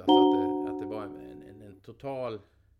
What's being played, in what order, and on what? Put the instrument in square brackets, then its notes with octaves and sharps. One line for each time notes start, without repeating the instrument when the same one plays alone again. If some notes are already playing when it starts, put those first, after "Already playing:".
[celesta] D4 F#4 C5 F#5 A#5 G7